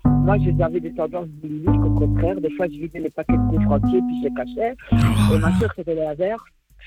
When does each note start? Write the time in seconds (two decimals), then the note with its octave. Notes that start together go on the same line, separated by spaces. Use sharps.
0.05 G#1 F#2 D3 B3
1.67 G#1 G#2 D4
3.29 G#1 G#2 B3
3.57 G#3
3.83 B3
4.92 G#1 G#2 A#3
5.18 G#3
5.46 F#3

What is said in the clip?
Moi, j'avais des tendances boulimiques, au contraire. Des fois, je vidais les paquets de gaufres entiers, puis je les cachais. Oh. Et ma sœur, c'était l'inverse.